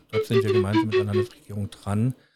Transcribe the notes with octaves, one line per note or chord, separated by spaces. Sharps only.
A4
G4
G4
F#4
E4
F#4
F#4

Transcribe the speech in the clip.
Dort sind wir gemeinsam mit der Landesregierung dran.